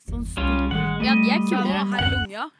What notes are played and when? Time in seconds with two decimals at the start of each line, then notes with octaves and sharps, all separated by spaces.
0.08 G1 E2
0.37 C2 G3 C#4 F4
0.71 A1 D#3 G3 G#3 F#5
1.00 G3 A3 D#5
1.69 G#3
1.99 D1 F#2 D3 F#5 F#6